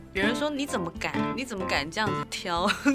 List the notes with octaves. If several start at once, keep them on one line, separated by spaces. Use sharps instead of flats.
D3 A3 D4
F2
D3 A3 D4
F2
D3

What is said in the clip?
有人说你怎么敢？你怎么敢这样子挑？